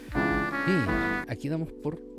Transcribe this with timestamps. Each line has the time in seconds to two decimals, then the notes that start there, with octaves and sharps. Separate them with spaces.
0.14 C#2 C#3 E3 D4
0.51 C#4
0.86 A1 G2 D3 A3 B3 E4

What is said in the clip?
Y aquí damos por